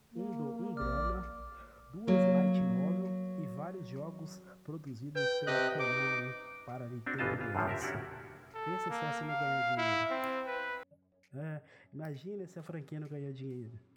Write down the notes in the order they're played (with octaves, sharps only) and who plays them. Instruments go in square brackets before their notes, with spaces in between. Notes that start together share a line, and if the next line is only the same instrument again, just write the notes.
[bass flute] A#3
[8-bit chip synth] A#1 F6 [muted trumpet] D5
[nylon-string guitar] F#3 A#3
[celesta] B4 [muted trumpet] G5
[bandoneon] C3 D#5 F#6 [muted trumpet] G4
[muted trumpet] D#4 [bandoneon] D6
[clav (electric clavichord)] C4 D4 F#4
G1 E3 B3 F4 D#5 A5
F4
F#2 A2 D3 F3
G4 A#4 E5
C#4 D4 E4 F#4 G4 F#5
[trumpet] A4
A#3
F5
E4
C4
B4